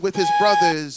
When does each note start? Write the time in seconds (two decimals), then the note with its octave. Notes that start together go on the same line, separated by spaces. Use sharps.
0.19 G#5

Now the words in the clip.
with his brothers,